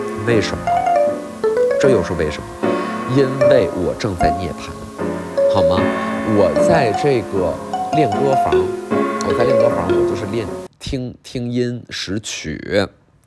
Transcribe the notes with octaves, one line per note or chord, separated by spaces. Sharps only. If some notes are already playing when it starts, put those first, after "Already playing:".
Already playing: A2 F3 B3 G#4
F2 F3 A3 D4
F5
F#5
F5
D5
A2 F#3 B3 D4
A4
B4
C#5
G#1 G#2 F3 D5
A2 F#3 B3 D4 F4
F#1 F2 C#3 D5
A2 G#3 C#4 F5
F#2 F3 G#3 B3 D4
C#5
C#5
A1 A2 F#3 C#4
G#2 F3 A3 D4 D5
F5
F#5
G#1 F#2 C#3 G#3
F#5
F5
G#2 G#3 B3 F4 F#5
F5
F#4
A2 G#3 C#4 F4
G#4
B4
C#5
D5
F1 F2 C#3 F3 B3
F4
F#3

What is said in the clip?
为什么？这又是为什么？因为我正在涅槃，好吗？我在这个练歌房，我在练歌房，我就是练听听音识曲，